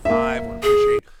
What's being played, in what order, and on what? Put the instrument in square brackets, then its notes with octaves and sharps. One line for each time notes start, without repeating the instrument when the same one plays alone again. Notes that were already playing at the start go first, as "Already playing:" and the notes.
[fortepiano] A#3 E5
[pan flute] G#4